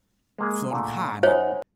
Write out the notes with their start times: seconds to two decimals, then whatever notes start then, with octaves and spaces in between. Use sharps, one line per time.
0.38 G#3 A#3 G#4
0.71 A#2 D3 A3
1.23 F#2 D#4 C5 C#5